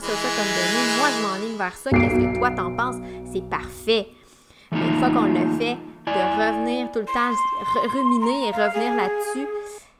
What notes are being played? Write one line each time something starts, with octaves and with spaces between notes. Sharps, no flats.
E3 G#3
B1 C7 D7
E3 A3 A#3 D#4 F4
E4 D5 G#5
C6
A#5
F5
G#4